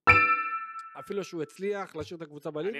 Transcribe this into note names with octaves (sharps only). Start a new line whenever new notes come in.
E6 A6 D7 E7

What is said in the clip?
אפילו שהוא הצליח להשאיר את הקבוצה בליגה.